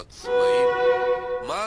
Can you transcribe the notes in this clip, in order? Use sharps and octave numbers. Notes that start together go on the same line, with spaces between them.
F#4 B4